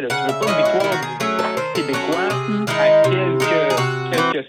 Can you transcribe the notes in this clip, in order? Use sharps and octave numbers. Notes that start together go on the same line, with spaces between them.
C#3 F#5
E5
C#5
G#3 C#4 E4 D#5
F#4
D#3 E4
F#4
G#4
F#3 A3 C#4 G#4
A4
D#3 C5
A4
F#3 A3 C#4 F#4
F#4
C3 G#4
D#3 G#3 D#4 E4
C3
D#3 G#3 D#4
G#4
C3 F#4
E3 C4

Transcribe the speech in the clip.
Là? Tu veux pas une victoire du Parti québécois mm. à quelques quelques